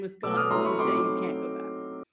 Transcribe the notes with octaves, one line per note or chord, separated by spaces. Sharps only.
B2 F#3 A3 D6 E6
D#6 F6
F#3 A3 C#4 E4 A#5 C6
B5 C#6
F#3 A3 C4 D#4 C6 D6